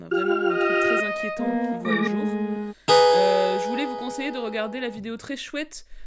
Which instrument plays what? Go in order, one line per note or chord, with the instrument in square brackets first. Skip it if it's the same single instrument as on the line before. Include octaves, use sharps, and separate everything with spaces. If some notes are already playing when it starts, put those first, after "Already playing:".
[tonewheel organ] F4 G4 F6
[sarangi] D#5
[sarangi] A#3 [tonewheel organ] B3
[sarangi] G#3 [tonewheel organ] A3 D6 A#6
[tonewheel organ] A3
[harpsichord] D#4 G#4 B4